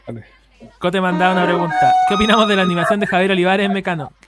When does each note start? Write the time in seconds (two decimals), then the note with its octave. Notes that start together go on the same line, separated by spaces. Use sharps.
1.08 D#4
1.69 F#5
2.08 D#6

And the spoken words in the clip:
Cote mandaba una pregunta. ¿Qué opinamos de la animación de Javier Olivares en Mecano?